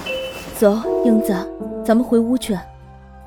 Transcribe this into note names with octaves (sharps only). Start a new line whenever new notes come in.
C5 E7 F#7
E4 F#4 A#4
A3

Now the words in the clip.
走，英子，咱们回屋去。